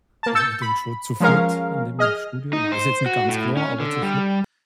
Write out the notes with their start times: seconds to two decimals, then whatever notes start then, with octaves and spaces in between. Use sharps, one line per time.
0.23 A#3 A5
0.35 E6 G6 A6 C#7
0.62 B5
1.20 F3 G#3 C#4 A#4 F5
1.99 G#4 D#5 F6
2.53 D#4
2.72 C5
3.06 F#4
3.29 A2
3.57 C#4
3.80 D3
4.02 G3